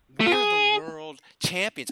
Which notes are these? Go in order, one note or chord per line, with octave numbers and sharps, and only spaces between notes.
A3
F4
G#4